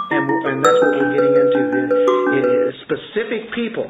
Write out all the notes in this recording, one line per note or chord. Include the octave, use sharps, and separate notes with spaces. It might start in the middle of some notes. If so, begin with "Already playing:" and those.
Already playing: D6
E4
E4
A4
B4 E6
D4
D4
B4
B4
D4
D4
B4
F#4 D6
D4
B4